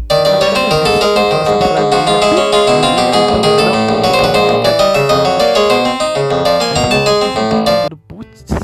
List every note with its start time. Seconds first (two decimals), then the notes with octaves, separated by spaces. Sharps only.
0.10 D#3 D5
0.25 G2 D5
0.41 G3 C#5
0.55 C4 C5
0.71 D#3 A#4
0.85 G#2 A4
1.01 G#3 A#4
1.16 G#2 C5
1.31 D#3
1.47 G#2
1.61 F#3
1.77 G#2
1.92 F3 F#4
2.07 G#2 F4
2.22 G#3 E4
2.37 C#4
2.53 G#3 F4
2.67 B2 E4
2.83 C4 F4
2.97 B2 G4
3.13 G#2 G#4
3.29 A1
3.43 D#3 G#4
3.58 A1 A4
3.73 A2
3.89 A#1
4.04 F#3 B4
4.14 C5
4.19 A#1 B4
4.34 G#2 C5
4.49 A#1
4.65 E3 D5
4.79 G3 D#5
4.95 C#3 E5
5.09 F2 D#5
5.25 F#3
5.40 A#3 D5
5.55 G#3 C#5
5.70 B2 C5
5.85 C4
6.00 D#4
6.15 C#3
6.31 F2
6.45 F3 D5
6.60 A#3 G#5
6.76 B2 A#5
6.91 C#2 A5
7.06 G#3 G#5
7.21 C4
7.36 A2
7.51 A1
7.66 F3 D5